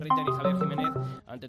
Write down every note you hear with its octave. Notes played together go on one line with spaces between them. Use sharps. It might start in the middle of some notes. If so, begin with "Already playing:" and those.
Already playing: D#3
C4 C6
C3 D#6
F#3 E6
D#3 E6
C4
E6
C3